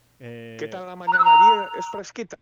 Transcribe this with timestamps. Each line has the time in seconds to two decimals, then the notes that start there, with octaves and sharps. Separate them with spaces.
1.07 A#5
1.13 F#6
1.19 E6
1.24 A#5